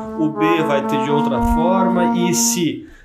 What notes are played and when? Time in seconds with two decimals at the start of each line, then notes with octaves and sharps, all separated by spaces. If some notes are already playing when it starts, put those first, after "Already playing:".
Already playing: A3
0.32 G#3
0.56 A3
0.81 A3
1.06 A#3
1.31 A#3
2.29 A#3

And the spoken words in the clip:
o B vai ter de outra forma, e se